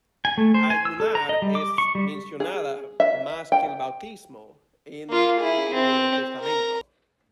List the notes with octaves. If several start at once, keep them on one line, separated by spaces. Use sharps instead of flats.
G#5
A3
C5
G#5
E6
A4
A#5
D#5
G3
D6
C#6
G3
G#4
E5
G5
A#3 F4
E4 G#4
C4
A#4 A#5